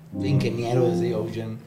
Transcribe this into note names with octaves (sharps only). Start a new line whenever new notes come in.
G2 F3 C4 D#4
F3 C4 F4